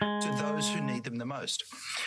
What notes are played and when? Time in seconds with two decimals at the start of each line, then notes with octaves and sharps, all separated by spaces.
0.02 G#3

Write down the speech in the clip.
to those who need them the most.